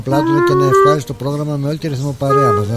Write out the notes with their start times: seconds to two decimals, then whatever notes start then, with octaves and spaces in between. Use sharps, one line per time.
0.10 D#4
0.23 E4
0.37 F4
0.50 F#4
0.70 G4
2.29 G#4